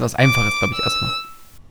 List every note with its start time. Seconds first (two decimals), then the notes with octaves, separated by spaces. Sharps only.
0.21 D6
0.75 E6